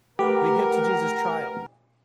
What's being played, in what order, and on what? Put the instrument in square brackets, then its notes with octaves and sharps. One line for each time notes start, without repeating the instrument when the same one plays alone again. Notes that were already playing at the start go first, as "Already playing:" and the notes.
[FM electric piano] A3 B4 [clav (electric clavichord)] G4 [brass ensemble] A#4 [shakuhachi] F#5